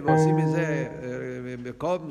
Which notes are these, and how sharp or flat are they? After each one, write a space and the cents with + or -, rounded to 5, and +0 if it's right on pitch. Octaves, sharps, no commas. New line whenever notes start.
D#3 +15 G5 +0